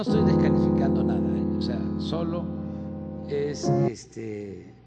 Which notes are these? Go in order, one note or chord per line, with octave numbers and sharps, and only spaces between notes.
F2 D#3 G#3 B3
C#3 G#3 C#4 F4